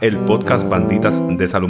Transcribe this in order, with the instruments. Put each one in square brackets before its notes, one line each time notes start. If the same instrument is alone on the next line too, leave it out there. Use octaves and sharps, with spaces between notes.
[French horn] B2 [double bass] G3
[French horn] G2 [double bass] F3
[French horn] A2 [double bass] G3
[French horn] E3 [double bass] C4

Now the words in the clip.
el podcast Banditas de Salud